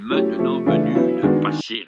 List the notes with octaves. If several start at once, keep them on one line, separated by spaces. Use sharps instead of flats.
F#3 A3 C#4 E4 G4
C3 F3 A3
C#3 E3 A3 D4 F4
F#3 B3 E4
D#3 G#3 B3 D4 F#4